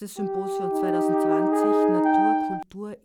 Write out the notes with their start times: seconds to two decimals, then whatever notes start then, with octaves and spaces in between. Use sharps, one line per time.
0.18 G4
0.72 D#4
1.52 G#4
2.05 G5